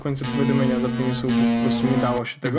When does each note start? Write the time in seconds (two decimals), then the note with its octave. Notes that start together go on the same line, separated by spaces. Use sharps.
0.23 B2 A#3
1.28 A#2 A#3
1.81 B3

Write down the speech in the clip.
końcu powiadomienia z Apple Newsów, bo po prostu nie dało się tego.